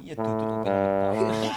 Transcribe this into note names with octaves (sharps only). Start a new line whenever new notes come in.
A2
G2
A2